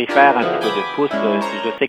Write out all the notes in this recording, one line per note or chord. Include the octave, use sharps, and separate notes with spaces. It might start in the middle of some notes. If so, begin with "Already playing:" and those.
D4 F4 G4 A#4
D3 F3 B3 E4 F#4 G#4
G5 G#5 B5 D6 D#6
G#3 C#4 D4 E4
A#4 C5 C#5 A#5